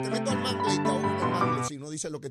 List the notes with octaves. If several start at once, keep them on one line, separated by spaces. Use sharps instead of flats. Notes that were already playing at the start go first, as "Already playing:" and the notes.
Already playing: C3 G5
A3
G2
G2
B5
D3 A5
A3 B5
G2 B5
B2 C6
B2 D6